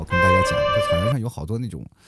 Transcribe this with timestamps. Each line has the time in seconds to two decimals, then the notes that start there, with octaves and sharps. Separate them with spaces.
0.11 C5
0.44 D5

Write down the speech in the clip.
我跟大家讲，就草原上有好多那种，